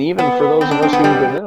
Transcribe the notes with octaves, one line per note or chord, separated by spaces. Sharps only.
B3
C4
D4
C4
B3
G3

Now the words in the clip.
even for those of us who have been in